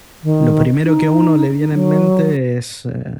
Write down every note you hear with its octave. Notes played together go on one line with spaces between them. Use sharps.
D#3
D#4
D#4
F#3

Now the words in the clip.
Lo primero que a uno le viene en mente es,